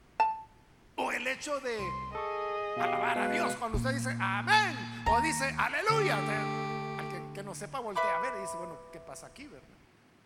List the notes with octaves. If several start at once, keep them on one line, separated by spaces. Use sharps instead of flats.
A5
C2 C6
G#4 A4 D#5 C#6
B2 G4 F5
B2 G#3 B4
A#2
D#2 A#5
D3 A3 G4
B4 E5 B5 D6